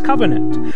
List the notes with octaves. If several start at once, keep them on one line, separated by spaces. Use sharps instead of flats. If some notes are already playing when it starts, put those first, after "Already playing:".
Already playing: D#4 F#4
B2
A#3 D4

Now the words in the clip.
covenant,